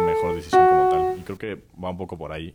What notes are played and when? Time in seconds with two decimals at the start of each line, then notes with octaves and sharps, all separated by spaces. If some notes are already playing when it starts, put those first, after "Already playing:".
Already playing: A4
0.53 F#4